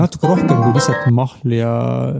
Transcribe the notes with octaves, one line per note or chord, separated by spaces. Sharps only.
A#4 B4 G5 B5
E3 F3 G3 B3 C#4 D#4
D#4 A#4 F5 C6 C#6
A2 D3 G5
B4 C5 C6 E6 G6 A#6
D5 A#5 G#6 A#6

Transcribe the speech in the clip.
natuke rohkem kui lihtsalt mahl ja